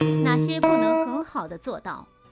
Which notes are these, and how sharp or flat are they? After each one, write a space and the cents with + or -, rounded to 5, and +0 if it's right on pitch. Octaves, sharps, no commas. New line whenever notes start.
D#3 -5
E4 -35